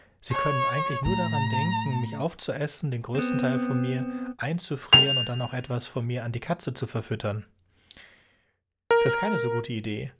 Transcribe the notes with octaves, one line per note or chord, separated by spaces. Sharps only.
C#5
A2 A#5
B3 C4
F7
A#4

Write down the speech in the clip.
Sie können eigentlich nur daran denken, mich aufzuessen, den größten Teil von mir einzufrieren und dann auch etwas von mir an die Katze zu verfüttern. Das ist keine so gute Idee.